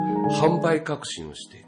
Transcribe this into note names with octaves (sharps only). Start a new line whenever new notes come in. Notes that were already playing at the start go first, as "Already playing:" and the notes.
Already playing: D#3 F#3 G#5
G#3
A#5
D3 G#5